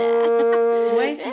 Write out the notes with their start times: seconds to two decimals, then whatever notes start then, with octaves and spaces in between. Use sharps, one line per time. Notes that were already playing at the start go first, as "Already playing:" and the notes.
Already playing: A#3